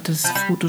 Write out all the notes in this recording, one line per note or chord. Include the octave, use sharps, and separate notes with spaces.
F3
B3
G3